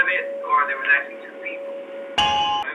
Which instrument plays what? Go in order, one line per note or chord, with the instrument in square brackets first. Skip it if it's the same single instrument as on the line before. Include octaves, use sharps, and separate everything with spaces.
[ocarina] C#5
[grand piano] G#5 F7 F#7 [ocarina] C6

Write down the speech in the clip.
of it, or there was actually two people. I